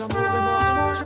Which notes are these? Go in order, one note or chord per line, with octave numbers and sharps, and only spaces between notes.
G4